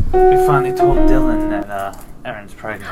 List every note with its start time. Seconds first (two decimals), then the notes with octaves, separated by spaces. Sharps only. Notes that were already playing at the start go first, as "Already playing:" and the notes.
0.13 F#4
0.79 F4
0.97 D#4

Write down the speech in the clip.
we finally told Dylan that uh, Erin's pregnant.